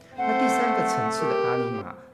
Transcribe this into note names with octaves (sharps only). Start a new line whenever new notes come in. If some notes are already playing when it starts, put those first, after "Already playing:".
A3 C4 C5 F#5
G4 A#4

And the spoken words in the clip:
那第三个层次的阿尼玛